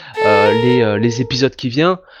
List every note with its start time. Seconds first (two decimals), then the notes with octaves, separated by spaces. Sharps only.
0.16 A4
0.46 A#4